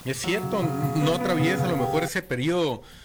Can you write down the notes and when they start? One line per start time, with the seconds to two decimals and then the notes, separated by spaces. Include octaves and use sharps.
0.23 F#3
0.43 C#3
0.62 C#3
0.82 C#3
1.01 B3
1.20 B3
1.39 C#3
1.59 C#3
1.78 G4